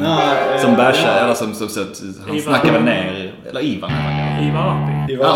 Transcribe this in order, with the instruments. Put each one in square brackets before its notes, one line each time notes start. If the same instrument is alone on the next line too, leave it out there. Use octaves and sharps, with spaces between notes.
[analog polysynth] G4 G#4 C5 C#5 F5 G5
[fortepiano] D3 D#3 B3
[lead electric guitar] D2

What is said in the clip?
Nej, eh, som bärsar, ja. eller som, som, som han Ivar- snackar väl ner, eller Ivan heter han kanske? Ivar Arpi. Ivar